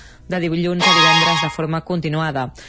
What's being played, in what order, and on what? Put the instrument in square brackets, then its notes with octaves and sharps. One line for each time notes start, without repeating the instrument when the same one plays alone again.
[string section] G#5 A#5 C6 C#6 D#6 G#6